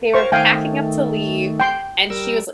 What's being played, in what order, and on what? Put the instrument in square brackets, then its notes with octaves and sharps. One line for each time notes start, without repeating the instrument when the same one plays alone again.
[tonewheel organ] A#4 C#5 F5 [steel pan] C5 C#6
[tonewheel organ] D#3 A3 [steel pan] F5 G5 G#5
[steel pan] G5 C6
[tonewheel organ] G3 A#4 E6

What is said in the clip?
they were packing up to leave and she was